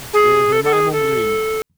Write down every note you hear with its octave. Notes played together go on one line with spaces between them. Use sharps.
G#4
A4
A4
G#4
A4